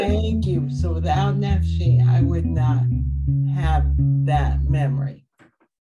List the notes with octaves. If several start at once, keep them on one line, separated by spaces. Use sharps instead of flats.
E2 B3
A3
C#3
B3
E2
C#3
E2
B2
E2 C#4
B3
B2
C#4
C#2 B3
C#3
C#2
C#3
C#2
C#3